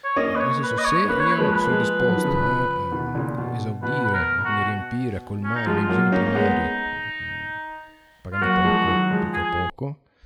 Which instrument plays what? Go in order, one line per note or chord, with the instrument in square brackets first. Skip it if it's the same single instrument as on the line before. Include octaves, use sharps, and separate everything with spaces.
[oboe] C#5
[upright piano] A#3 C#4 [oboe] D#5
[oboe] B4
C#5
B4
D#5
C#5
[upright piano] A#3 C#4 [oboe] B4
[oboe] C#5
B4
[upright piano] F3 G#3
[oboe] B4
[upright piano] A#3
F3 G#3
F#3
F3
D#3
C#3 F3
B2 D#3
A#2 C#3
B2
[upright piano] B2 [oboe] B4
[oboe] B4
A#4
F#4
C#4
D#4
[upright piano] F3 G#3 [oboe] F4
[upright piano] F#3 A#3
[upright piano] A#3 C#4 [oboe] D#4
[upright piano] A#3
G#3 B3
[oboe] F4
[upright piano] F#3 A#3 [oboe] F#4
[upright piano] F3 G#3
D#3 F#3
F3 G#3
[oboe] G#4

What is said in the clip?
Eh, nel senso, se io sono disposto a ehm, esaudire, no? quindi riempire, a colmare i miei bisogni primari, mm, pagando poco perché ho poco,